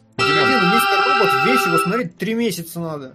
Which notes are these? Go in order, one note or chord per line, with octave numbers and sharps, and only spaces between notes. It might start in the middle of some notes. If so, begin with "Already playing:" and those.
G4 E6 F6 E7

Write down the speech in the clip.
Погоди, Димон... ну мистер Робот весь его смотреть три месяца надо.